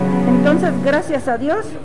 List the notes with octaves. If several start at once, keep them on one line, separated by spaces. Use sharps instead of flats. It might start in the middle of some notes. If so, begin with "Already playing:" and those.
Already playing: C#3 F#3 B3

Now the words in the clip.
Entonces, gracias a Dios,